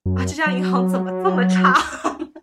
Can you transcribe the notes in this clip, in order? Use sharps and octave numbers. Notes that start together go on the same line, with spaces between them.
F#2
F#3